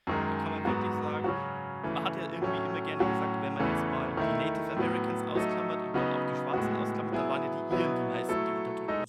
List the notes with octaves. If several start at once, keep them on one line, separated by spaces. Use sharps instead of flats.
F#2 D#3 G#3
G#2 F#3 B3 F#4
C#3 F#3 C#4 F#4
C#3 E3 A3
A2 F#3 A3 C#4
A2 F#3 C#4 F#4
E2 C#3 E3 A3
D#3 A3 E4
A2 F#3 B3
F#3 A3 D#4 A4
C#3 F#3 B3 D#4
A2 G#3 B3 F#4
F#3 B3 E4 G#4
B2 F#3 B3 E4
F#3 A3 E4 A4
G#3 D#4 A4